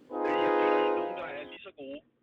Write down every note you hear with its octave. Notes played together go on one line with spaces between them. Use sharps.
C4 D#4 F4 G#4 B4